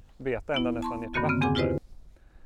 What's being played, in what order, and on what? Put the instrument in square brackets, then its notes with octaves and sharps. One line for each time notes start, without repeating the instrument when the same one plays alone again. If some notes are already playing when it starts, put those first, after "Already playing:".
[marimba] B3 E4
A5 C6 C#6
G2 D3 D#3 A#3 C4 F#4
C#3 B3 C4
E2 C4 G#4 F#5 G#5 D6
E4 F4 G4 B4 C5 D#5